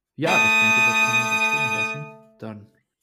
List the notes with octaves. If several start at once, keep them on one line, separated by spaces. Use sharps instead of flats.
A3 D#6